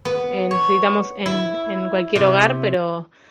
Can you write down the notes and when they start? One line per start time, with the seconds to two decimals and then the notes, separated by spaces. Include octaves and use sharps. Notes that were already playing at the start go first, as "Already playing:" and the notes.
0.05 B3
0.51 C#5
1.26 E4
2.16 C3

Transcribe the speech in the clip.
necesitamos en, en cualquier hogar, pero